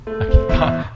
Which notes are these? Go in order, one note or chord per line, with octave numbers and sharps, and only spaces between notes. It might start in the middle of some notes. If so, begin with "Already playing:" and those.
A3
C4
E2 E5